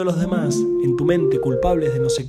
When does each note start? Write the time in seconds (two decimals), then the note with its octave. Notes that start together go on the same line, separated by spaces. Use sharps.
0.07 F3
0.20 G3
0.32 A3
0.43 F4
1.03 F4
1.19 G4
1.34 A#4
1.50 C5
1.67 A#4
1.82 A#4
1.98 A#4